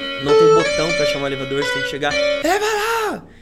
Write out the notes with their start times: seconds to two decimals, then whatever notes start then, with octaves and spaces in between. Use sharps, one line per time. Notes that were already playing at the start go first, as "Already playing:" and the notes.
Already playing: C#4
0.28 A4
0.60 C#5
0.65 C#4 D5
0.89 D5
1.62 B4
2.10 C#4 D5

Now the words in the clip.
não tem botão para chamar o elevador, você tem que chegar, eleva